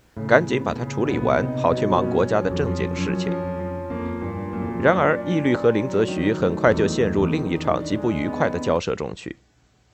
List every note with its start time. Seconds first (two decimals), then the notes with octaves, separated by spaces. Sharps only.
0.17 A2 C#3
0.48 B3
0.80 C#3
1.05 B2
1.10 A#2 B3
1.41 C3 D#4
1.72 B2 F#3
1.97 B2
2.04 A#2 C#4
2.35 F3
2.45 F#2
2.51 F2
2.67 F3
2.97 F#2 C#4
3.28 F3
3.44 F2
3.59 F3
3.90 F2 A#3
4.21 G2 A#2
4.53 F#2 A#2
4.62 F2
4.72 F#2
4.84 D4
5.15 D4
5.47 D4
5.78 F#3
6.08 D#3
6.40 A3
6.66 F2
6.71 E2 A3
7.02 A3
7.18 E2
7.33 D#3
7.65 D4
7.95 G#3
8.28 B3
8.59 B3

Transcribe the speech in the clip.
赶紧把它处理完，好去忙国家的正经事情。然而，义律和林则徐很快就陷入另一场极不愉快的交涉中去。